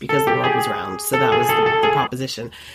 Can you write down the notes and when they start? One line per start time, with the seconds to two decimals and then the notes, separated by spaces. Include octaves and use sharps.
0.09 A4
0.27 G4
0.44 G#4
1.13 A4
1.32 G#4
1.49 A4
1.66 A4
1.83 G#4